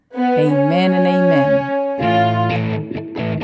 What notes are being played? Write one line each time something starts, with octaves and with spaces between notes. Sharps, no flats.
B3
C#4
F4